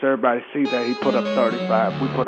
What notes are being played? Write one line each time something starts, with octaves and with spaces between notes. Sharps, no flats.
G#4
G#3
C#5
F#3
D2